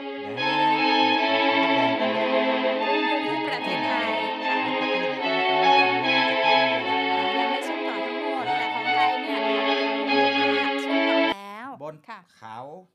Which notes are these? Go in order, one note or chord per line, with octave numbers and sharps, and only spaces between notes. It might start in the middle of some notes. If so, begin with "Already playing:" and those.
Already playing: C#4 G#4
C4 D#4 A4 G#5
G#5
C#4 E4 A4
A3 C4 E4 G#4
D#4 G#4 A5
A3 C4 D#4 A4 G#5
C4 D#4 G#4 A5
G#5
C#4 F#4 A4 E5
G#5
C4 E4 A4 G#5
G#5
C#4 F#4 A4
C4 E4 G#4
D#4 A4 F#5
F#5
A3 C#4 G#4
G#5
C#4 G#4 G#5
C#4 E4 A4